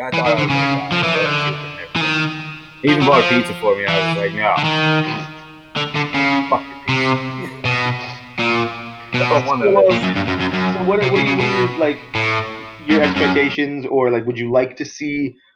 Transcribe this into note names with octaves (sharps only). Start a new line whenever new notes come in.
E3
D#3
D3
C#3
F3
E3
D#3
D3
E3
D#3
F3
F#3
F3
E3
D3
D#3
D3
D3
C#3
C3
B2
A#2
B2
A#2
F#2
G2
F#2
F#2
F#2
C3
C#3
C#3
B2
A2
G#2
F#2
F#2